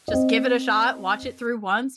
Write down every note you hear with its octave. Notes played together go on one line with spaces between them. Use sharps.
C4 D#5